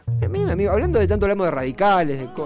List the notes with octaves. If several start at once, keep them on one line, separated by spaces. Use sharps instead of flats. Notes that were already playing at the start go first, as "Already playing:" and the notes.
A#2
F#2
E3
D#2
D1
D2
F2
G#1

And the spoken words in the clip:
Mira, amigo, hablando de tanto hablamos de radicales,